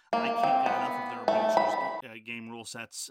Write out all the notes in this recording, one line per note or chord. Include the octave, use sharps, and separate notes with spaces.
A#3
C4
B3
A3
B5